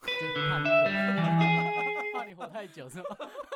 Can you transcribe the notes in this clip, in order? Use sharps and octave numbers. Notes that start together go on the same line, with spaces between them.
B4
D3
E5
G3
E3
G#4